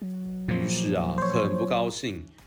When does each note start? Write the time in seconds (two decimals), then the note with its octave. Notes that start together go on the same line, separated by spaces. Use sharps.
0.02 F#3
0.48 A#2 F3
1.18 C5 C#5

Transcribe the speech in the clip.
于是啊，很不高兴，